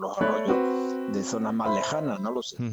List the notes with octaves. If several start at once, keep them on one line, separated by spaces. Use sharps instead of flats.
A3 C#5 D5 B5 F#6
C4 F#4 B4
C5 E5 B5